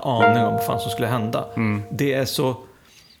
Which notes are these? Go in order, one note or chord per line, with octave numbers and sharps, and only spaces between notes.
G#2 A#4 F5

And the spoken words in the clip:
aning om vad fan som skulle hända. Det är så...